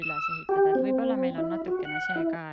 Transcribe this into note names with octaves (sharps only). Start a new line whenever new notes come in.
E6
G4
C4
E4
F#4
F#5
E4